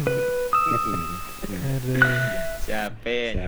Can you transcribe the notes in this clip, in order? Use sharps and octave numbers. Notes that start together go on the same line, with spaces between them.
B4
D#6 E6
E5 F#6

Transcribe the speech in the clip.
Aduh. Siapa ya?